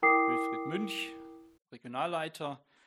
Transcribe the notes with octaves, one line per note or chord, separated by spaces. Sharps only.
E4 A#4 G5 D6 D#6 C7